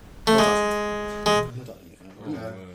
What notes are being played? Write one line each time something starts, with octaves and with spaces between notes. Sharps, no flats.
A3
G#3
G#3